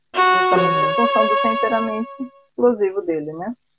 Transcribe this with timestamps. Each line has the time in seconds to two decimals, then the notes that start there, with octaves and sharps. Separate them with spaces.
0.15 F#4
0.58 C#5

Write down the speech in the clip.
justamente uhum. em função do temperamento explosivo dele, né?